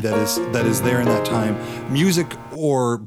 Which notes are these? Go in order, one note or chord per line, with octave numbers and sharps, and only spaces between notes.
A#3 A#4 C#5
F3
C3
C3
D#4 G#4 C5
A#2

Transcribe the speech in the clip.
that is that is there in that time, music or